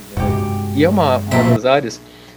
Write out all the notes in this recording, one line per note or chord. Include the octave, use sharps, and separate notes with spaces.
G2 C3 G#3 F#4 G4
A#1 A3 A#3 C4 E5